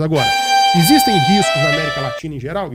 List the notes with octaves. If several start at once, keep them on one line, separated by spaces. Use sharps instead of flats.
G5
G5
E5
D5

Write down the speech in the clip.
Agora, existem riscos na América Latina em geral?